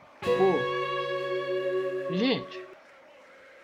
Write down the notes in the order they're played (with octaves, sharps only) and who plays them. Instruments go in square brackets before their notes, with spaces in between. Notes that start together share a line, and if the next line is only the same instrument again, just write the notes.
[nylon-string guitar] C#3 B4 [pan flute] F#4 [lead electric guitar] C#5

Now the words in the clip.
pô, gente,